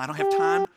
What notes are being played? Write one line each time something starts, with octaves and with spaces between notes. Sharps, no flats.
G4